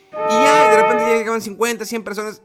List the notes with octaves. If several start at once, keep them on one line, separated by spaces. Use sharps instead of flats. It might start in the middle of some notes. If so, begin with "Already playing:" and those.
A4 D#5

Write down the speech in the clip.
Y ya de repente ya llegaban 50, 100 personas.